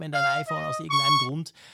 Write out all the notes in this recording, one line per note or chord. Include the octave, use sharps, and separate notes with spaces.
F5
D#5
C#6